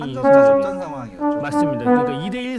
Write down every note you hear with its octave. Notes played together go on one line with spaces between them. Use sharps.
C#4
D4
D4
B3